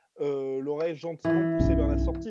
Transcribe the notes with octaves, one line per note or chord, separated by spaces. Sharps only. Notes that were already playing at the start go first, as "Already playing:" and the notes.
E3
B1 G2 C#4